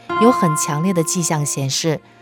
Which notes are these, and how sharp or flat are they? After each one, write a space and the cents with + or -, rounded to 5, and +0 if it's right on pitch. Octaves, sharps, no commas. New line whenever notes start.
F4 -10